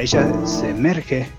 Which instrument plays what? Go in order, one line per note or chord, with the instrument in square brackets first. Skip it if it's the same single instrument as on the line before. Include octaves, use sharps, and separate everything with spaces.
[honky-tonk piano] A2 D#3 F3 D4